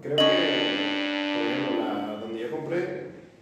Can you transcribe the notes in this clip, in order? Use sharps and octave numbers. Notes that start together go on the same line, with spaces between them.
G2 C#4 D4 D#5 F#7